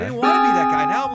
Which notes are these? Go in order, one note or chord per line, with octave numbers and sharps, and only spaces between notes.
C4 G#4 G5 G#5 E6 A6